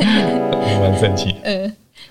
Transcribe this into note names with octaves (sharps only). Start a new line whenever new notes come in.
C#3 G3 B3 E4 G#4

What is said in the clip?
我蛮生气的。嗯